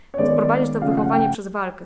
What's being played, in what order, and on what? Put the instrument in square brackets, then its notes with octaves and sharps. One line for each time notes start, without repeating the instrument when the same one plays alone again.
[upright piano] C#5
D#3 G#3 B3 D5
C#3 F3 A3 F5
F#5
G5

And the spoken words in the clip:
wprowadzić to wychowanie przez walkę.